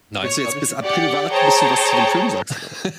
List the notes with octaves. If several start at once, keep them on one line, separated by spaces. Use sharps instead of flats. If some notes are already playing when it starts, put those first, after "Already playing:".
C#5
G4 D5 F#5
G#4 C5 C#5 G5 A5 A#5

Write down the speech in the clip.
Nein, willst du jetzt bis. April warten, bis du was zu dem Film sagst?